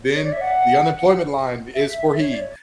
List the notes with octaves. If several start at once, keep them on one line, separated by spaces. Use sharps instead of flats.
C#5
D5
E5
F#5
E5
E5
C#5
D5